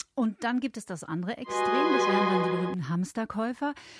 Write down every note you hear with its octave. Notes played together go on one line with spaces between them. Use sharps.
G3 F#4 B4 D#5 G#5 C6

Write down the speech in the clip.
Und dann gibt es das andere Extrem, das wären dann die berühmten Hamsterkäufer.